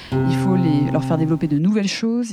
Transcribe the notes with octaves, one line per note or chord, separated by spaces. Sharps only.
C3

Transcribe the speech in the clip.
il faut les, leur faire développer de nouvelles choses.